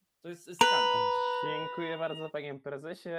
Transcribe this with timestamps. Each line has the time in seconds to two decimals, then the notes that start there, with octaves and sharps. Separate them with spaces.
0.61 B4 A#5